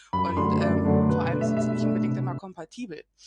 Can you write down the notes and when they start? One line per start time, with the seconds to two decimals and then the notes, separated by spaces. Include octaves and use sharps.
0.13 F#2 B5
0.37 D3 F#3 A3 D4 C6
0.61 F#2 D5
0.85 D3 F#3 A3 D4
1.09 B2 B4
1.33 A3 D4
1.41 E5
1.57 B2 E5
1.81 A3 D4
2.04 C3